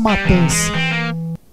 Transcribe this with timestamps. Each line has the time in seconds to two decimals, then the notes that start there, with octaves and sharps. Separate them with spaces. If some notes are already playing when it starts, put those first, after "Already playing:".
0.09 G3
0.25 C3 E3
0.50 G#3
0.74 E3 C4
0.91 A#3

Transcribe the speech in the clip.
matança.